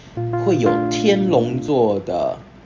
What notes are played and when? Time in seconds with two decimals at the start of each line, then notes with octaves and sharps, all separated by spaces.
0.16 A#2 F4
0.33 F4
0.64 A3 D4 F4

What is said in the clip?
会有天龙座的